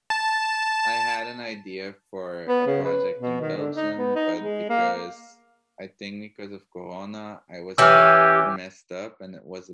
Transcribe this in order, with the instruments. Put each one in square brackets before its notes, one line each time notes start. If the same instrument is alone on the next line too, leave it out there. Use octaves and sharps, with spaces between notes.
[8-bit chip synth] A5
[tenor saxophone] B3
C#3
B4
B2
D#3
D3
D#4
B3
D#4
G#3
A#3
[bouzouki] E3 C#4 [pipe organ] G4 [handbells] E6 F6